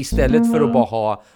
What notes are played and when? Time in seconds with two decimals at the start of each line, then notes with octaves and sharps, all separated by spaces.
0.12 A1
0.30 A#3